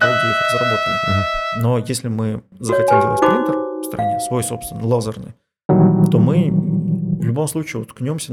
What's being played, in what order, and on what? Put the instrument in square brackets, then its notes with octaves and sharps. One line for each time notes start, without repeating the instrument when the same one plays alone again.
[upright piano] D#5 F#6 [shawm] E5
[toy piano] F#4 C#5
G4 B4 G#5
D#4 F#4 C5 D6
F5
[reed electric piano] A#2 D#3 E3 F#3 G3